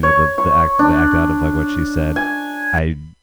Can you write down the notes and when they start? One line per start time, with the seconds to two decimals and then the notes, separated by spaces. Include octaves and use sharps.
0.03 C#5
0.38 C#6
0.79 D4
2.16 G#5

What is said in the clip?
know, the the act the act out of like what she said. I